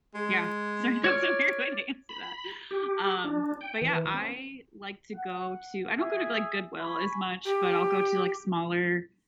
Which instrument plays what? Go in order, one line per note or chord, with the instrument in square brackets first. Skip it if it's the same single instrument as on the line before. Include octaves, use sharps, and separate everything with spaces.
[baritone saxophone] G#3
[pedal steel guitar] C#5 D5 F6
[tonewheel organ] B5
G4
D4
G5
E3
C4
[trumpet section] F#5
G#4 E5
G#5 B5 C#6
[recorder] G4